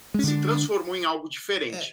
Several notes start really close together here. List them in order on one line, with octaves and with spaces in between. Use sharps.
G#3 C#4 D3 D4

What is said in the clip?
se transformou em algo diferente.